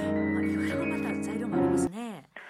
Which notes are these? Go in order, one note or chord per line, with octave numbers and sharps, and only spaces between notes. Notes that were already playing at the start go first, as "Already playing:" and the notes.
Already playing: F#2 D#3 G#3 D#4 A#6
B6
C#7
D#3 G#3 C#4 C#7
D#7
C#7
F2 C#3 F#3 C#4 F4